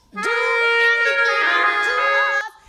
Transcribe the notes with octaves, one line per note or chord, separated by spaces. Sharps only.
G#4
A#4
A#4
C#5
A#4
G#4
D#4
F4
G#4
C#5